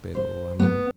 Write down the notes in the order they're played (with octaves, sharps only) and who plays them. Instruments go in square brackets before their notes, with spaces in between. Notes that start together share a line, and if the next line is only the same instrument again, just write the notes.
[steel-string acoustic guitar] C5
B3